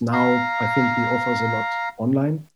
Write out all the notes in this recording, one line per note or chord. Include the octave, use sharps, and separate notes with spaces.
F5 A#5